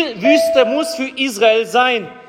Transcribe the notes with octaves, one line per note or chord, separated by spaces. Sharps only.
E5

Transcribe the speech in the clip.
Wüste muss für Israel sein,